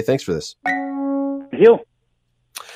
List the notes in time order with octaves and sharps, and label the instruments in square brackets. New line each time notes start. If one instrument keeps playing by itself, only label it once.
[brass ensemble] C#4 [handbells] F#5 A#6 B6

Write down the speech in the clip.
Thanks for this. Thank you.